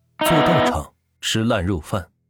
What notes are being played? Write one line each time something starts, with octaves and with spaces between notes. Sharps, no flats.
B3 D#4 E4